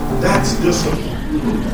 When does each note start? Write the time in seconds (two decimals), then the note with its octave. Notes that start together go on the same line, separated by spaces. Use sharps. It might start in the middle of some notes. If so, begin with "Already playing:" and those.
Already playing: A#2 D3
0.09 A2 C3
0.28 A#2
0.45 A2
0.66 A2